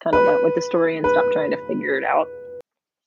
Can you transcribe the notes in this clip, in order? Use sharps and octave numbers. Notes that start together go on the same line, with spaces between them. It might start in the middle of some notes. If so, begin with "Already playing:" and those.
B4
B4